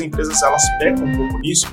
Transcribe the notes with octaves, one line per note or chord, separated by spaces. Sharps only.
A3
G5
G3 C4
A#5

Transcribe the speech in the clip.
empresas elas pecam um pouco nisso,